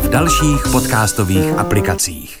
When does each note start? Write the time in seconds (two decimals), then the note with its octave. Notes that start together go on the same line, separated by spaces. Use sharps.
0.03 D4
0.27 D#6
0.65 C3
0.95 F#6
1.35 D#3
1.52 F3
1.77 G3